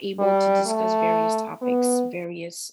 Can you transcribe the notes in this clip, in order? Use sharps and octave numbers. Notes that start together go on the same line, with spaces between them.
G3
A3
B3